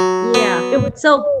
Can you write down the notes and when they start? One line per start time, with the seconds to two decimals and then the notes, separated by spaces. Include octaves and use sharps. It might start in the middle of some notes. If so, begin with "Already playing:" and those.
Already playing: F#3
0.34 B3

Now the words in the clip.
yeah. It was so